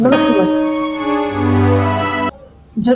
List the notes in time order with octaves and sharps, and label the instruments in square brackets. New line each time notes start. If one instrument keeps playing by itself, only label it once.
[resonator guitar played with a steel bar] D#4 C#5
[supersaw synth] C#6
D4 G#4
G2 B3
E5 B5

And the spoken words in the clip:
No me giro. Yo